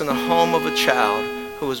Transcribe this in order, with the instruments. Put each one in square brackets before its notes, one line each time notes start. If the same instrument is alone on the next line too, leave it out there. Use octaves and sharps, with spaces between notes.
[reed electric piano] B3 [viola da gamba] G#4